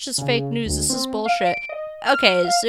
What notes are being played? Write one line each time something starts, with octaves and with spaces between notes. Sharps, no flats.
C#3
D2
C4
F5
D7
D#5
F6
F5